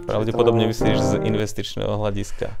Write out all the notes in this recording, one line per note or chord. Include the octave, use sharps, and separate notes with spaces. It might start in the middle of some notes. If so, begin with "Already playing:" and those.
Already playing: F3
A#2
C3 D#3 G3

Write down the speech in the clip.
Pravdepodobne myslíš z investičného hľadiska.